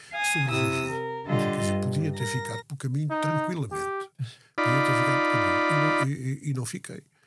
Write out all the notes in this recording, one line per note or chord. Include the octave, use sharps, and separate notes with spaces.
F5 G#5 D#6
C3 E4 D#6 E6
A#4
D3 G3 F4 A4 D#5
G2
A#4 A#6
D#4
G4
D#4 F4 D5 B5